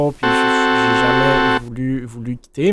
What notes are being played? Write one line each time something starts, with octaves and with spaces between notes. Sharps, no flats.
C4 F#4 A4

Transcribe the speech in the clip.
puis j'ai jamais voulu, voulu quitter.